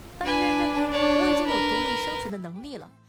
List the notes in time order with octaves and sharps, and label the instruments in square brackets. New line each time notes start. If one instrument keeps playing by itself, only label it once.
[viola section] D4 [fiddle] B4 G#5
[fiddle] C#5 D5
A#4 B4